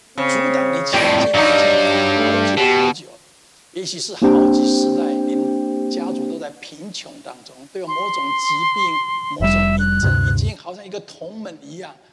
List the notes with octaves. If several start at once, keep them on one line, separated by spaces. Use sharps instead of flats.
C#3 C4
F2 A2 G4 D5
G2 F#3 G3 D#4
A3
B2 G4
A#3 C4 D4 G4 C5 G5
C6
F1 G3 E5
F#6
D2 G2 C3